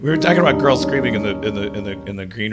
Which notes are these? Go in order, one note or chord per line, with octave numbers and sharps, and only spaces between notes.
G3 D#4
G3
D#2 D4
D#3
G3 C#4
G3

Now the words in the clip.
We were talking about girls screaming in the in the in the in the green